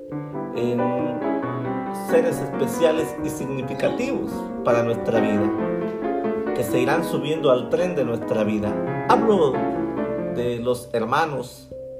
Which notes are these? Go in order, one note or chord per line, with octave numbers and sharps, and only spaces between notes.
D3
G3 B3 E4 G4
A#3
D4 G4 B4 D5
D#3
G#3 C#4 E4 G#4
B2
G3 C4
G3
A#3 C#4 F#4
C#3
F#3 A#3
B3
D4 F#4 A#4 D5
D#3
G#3 B3
C#3
E3 G#3 C#4 F#4
A2
F#3 A#3
A#3
D4 F#4
G3
C4 D#4 F#4 A4
A2
F3 A3
A3
C#4 F4 G#4
A3
D4 F#4 A#4
A2
E3 G#3 B3 D#4
E3
G#3 C#4
A#3
D#4 F#4 A4 C5
D#3
G#3 B3 D#4
A2
F3 G#3 C4 E4
C#3
E3 G#3 C#4 F#4
E3
A3 C#4 F4 A4
E3
A3 D4
F3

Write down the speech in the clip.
en seres especiales y significativos para nuestra vida, que se irán subiendo al tren de nuestra vida. Hablo de los hermanos,